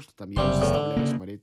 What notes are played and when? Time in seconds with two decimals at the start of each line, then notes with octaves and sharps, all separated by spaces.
0.36 F#1 C3 G3 C6
0.61 E2 A2
0.74 D3
0.97 C#3 A#3